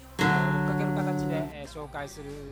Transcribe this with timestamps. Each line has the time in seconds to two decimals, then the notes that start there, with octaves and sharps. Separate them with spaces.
0.19 D3 F#3